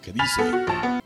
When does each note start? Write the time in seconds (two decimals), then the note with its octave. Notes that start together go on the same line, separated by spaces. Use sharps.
0.19 G#5 B5 F6 A6 B6 F7
0.39 B3 A4
0.53 F#4
0.67 A#1 A5
0.83 B3